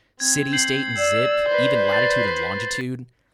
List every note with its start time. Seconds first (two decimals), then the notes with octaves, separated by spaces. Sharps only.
0.20 C4 G#6
0.52 G6 C7 F#7
0.98 D5 E6
1.49 B4 C5
1.89 A6 B6 C7